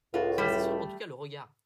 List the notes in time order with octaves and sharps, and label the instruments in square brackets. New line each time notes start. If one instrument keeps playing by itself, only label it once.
[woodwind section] C#2 A2 [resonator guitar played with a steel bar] F4 F#4
[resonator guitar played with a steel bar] G3 A3